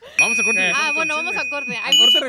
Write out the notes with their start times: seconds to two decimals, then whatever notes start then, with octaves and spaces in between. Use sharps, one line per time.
0.19 D#7
1.92 F#7